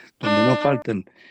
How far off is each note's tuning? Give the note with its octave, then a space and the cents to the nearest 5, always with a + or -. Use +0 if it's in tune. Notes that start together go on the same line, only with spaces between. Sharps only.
D4 +25